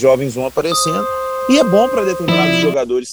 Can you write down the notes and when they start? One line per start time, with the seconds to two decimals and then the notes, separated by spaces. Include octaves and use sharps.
0.72 C5 D#6
2.29 F3 E4 D5